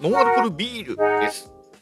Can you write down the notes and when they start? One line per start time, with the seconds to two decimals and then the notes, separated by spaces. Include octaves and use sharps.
0.11 F#4 A#4 F#5
0.97 D#4 G#4 F#5